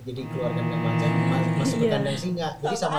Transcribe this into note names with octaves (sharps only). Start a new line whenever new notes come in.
A#2 D#3 E3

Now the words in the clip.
jadi keluar kandang macan ma- masuk ke Iya. kandang singa. Jadi Sama